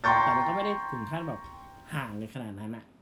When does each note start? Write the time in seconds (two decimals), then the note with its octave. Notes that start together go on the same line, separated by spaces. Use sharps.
0.04 G5 A#5 C6 C#6 G6 A6